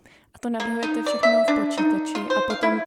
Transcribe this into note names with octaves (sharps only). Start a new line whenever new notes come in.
A#3
D#4
D5
E5
D4
D#4
F4
C5
F5
E4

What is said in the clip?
A to navrhujete všechno v počítači a potom